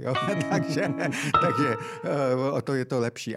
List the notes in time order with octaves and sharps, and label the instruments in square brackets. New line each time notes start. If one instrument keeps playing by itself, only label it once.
[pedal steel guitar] F#4 D#5 D6
C#4 E4 D#5
[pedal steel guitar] A4 A#4 D#6 [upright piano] E6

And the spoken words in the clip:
Jo? takže, takže eh, o to je to lepší.